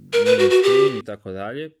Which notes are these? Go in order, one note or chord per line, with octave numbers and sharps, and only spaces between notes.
A#4
B4
F#4
F#4
G4